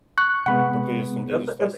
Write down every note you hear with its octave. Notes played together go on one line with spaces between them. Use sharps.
C#6 F#6
C3 G#3 B3 F#5 B5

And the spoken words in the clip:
Поприветствуем дядю это, Стаса.